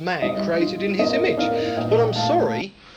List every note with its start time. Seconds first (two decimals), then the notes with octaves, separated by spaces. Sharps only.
0.22 G3 D#5
0.60 F4
0.99 A#3 D#5
1.37 A#3 D5 F5
1.77 A#2 D#5 G5
2.16 A3 F5 A5